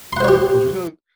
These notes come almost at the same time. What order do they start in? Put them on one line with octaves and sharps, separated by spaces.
C6 F#5 C5 C#5 G4